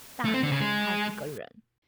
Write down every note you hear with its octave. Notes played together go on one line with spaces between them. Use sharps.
A3
C4
D3
C#3
G#3